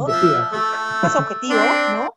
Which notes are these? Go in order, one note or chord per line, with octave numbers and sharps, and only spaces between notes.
F3 E5
A3
C4 D4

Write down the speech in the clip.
Investiga. Fija su objetivo, ¿no?